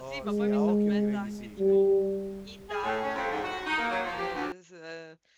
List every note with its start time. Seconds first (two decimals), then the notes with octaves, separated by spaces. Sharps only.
0.24 G#3
1.58 G3
2.70 G#4
2.83 A2
3.03 C#4
3.15 F2
3.32 G#2
3.44 F#4
3.66 D#4
3.79 A#3
3.91 F#3
4.06 F3
4.18 G4
4.35 D2